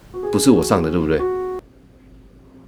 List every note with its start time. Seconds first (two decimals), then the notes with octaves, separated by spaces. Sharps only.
0.14 F#4
0.23 G#4
0.55 F#4
1.19 F#4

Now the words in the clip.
不是我上的，对不对？